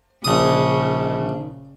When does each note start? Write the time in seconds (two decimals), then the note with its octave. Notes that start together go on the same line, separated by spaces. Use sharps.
0.24 A#1 C#3 D#6